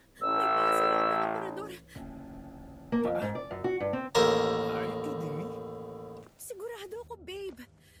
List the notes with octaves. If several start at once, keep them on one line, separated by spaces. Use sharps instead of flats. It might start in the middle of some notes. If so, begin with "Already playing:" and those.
A1 E6
A#3
F2
G#2
D5
F#2
F#4
G2
C4
A1 D#2 A#4 C5 G#5 A#5